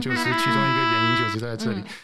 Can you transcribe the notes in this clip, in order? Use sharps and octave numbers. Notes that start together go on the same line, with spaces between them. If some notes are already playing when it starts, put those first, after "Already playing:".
F#4
E4
D#4
E4